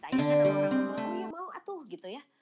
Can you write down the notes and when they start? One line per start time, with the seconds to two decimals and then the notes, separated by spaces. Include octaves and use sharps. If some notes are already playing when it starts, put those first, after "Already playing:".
0.12 C4
0.18 D3 D4
0.45 G3
0.71 C4
0.97 A3